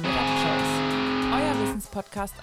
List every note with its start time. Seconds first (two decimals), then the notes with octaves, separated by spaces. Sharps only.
0.04 C4 G#4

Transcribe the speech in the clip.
mit Upchoice. Euer Wissenspodcast